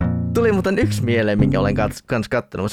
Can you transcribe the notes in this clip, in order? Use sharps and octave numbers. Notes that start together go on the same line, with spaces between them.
F2 A#2
G#2
F#1 C#3 B3 C#4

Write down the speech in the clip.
tuli muuten yksi mieleen, minkä olen kans, kans kattonut.